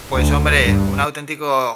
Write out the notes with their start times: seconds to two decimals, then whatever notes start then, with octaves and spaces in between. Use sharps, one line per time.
0.11 D2
0.60 G2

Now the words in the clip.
Pues hombre, un auténtico...